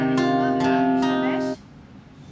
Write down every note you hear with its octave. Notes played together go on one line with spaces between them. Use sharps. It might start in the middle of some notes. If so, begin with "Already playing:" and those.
Already playing: C3 D#3
F4
C3 F3
D#4